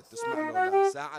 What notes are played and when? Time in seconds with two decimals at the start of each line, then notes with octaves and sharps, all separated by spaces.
0.17 A#4
0.35 D#4
0.53 F#4
0.71 G4